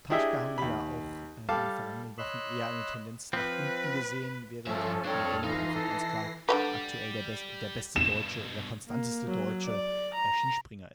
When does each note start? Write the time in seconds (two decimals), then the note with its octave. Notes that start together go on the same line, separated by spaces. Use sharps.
0.10 D4 E4 G4 G#4 D#5 E5
0.58 D#2 B5
1.49 G3 A4 F5 A5 D6
2.18 C#5 D#5 B5 C6 E6 F#6
3.33 F3 C4 B4
4.67 G2 F3 C#4 A4 E5
5.05 F2 D4 A4 C#5 G5 F6
5.44 E3 D#4 F4 A#6 C7
5.75 A4
6.49 D3 G#3 G4 B4 D5
7.96 G2 B2 E7
8.88 A#3
9.27 F#3
9.65 D5
10.15 A#5